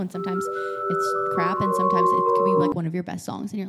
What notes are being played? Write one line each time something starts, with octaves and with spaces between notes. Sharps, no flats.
G4 E6
F6
B4 D5
F#6
G4 E6
D#6
B4 D5
D6
F#4 C#6
C6
A#4 C#5
C#6
F#4 C6
A#4 C#5 B5
D4